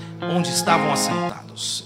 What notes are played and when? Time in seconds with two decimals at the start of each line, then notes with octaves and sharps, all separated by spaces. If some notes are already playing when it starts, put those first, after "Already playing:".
0.22 F3 G#5
0.66 G#3 C4 D#4 F5
1.11 F3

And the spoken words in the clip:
onde estavam assentados.